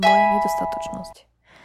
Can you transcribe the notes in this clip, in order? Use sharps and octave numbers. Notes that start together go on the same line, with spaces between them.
E5 G#5 B5